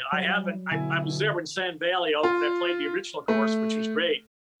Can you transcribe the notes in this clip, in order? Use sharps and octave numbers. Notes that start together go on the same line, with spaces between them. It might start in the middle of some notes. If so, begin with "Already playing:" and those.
F#3 G3
B2 D3 E4 G#5
F4
A3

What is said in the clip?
I haven't, I, I was there when Sand Valley opened. I played the original course, which was great